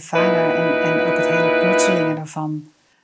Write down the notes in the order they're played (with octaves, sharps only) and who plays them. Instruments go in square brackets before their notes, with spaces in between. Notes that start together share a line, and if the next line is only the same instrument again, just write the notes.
[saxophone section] A#2 D#4 E4 B4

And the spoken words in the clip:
vader en, en ook het hele plotselinge daarvan,